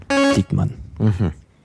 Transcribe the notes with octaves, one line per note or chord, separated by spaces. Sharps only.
C#4 C#5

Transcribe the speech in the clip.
fliegt man